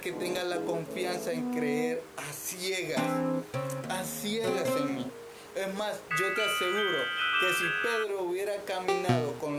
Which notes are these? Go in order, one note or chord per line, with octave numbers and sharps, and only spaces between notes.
B2 D3 F3 G#3 D#4 F4
D#2 E3 G#3 D4 E4 G#4
E3 A3 C#4
B3
E3 C4 D4
C#3 C4
D#2
F#3 C4
C4 C5
D2
D#6 F#6 G#6 B6 C#7 E7
F6 D7 F#7
D#6 G6 C#7 G7
E6 F#6 B6 D#7 E7 G7
D6 G6 E7 G7
G6 G#6 F7
G4
B2